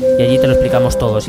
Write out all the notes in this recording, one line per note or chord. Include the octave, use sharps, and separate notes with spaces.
C5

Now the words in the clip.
y allí te lo explicamos todos.